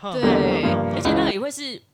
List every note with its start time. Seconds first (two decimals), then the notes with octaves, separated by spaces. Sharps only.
0.22 E1 E2 D3 G3 A#3
0.63 G2 F3 A#3
1.05 C#2 C#3 E3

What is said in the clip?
对，而且那个也会是。